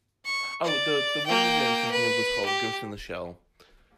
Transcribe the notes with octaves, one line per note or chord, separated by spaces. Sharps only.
C#6
D5
A#3 G5
B4
G4